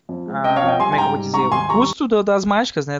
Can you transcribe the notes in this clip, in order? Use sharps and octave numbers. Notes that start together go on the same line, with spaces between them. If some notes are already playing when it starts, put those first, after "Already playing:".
F2
G#3
C#3 D#5 G5
C#5 F5
F2
D#5 G5
G3 G#5 C6
G#5
G#2 G5 A#5
G3
G#2 A#5 C#6
D#2 G#5 C6
G3 A#5 C#6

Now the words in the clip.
A, como é que eu vou dizer? O custo do, das mágicas, né?